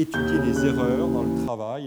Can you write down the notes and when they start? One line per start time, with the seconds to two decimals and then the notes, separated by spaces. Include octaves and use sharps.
0.14 D#2 G6
0.35 C#3
0.56 C#3 F#6
0.78 D#2
0.98 E3
1.20 E3